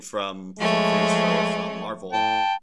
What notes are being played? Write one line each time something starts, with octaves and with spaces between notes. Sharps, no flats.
F3 G#3 A3 C#5
A2 G5 A5